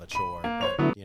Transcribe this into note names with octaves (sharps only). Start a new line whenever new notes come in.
B5 D#7
A#3
C5 C#5 F7
D3 F#3 A3 B3 E4